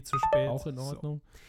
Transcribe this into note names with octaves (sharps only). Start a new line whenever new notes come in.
D#6
A5
D5